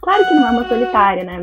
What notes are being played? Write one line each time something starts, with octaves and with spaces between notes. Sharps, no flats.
F#5
F#4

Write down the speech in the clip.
Claro que não é uma solitária, né?